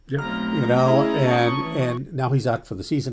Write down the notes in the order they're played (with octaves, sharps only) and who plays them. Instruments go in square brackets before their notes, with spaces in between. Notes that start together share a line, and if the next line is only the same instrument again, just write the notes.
[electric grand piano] B1 F6 [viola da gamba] A3 C4 [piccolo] A#5
[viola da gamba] C#4 [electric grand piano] E4 G#4 [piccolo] A#5
[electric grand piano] A5 D#6 [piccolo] C#6
[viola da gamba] E3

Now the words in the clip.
Yep. You know, and and now he's out for the season.